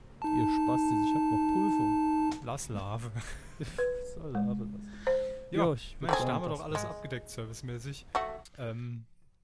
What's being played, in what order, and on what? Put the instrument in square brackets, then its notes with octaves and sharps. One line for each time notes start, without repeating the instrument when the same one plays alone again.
[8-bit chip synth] D#4 A5
[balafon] B4
G#3
C5
[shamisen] A3 C4 G#4
G#3
A3 F#4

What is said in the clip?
Ihr Spastis, ich hab noch Prüfung. Lass Lave. Was soll Lave lassen? Ja, Jo, Mensch, sagen, da haben wir doch alles abgedeckt, servicemäßig. Ähm,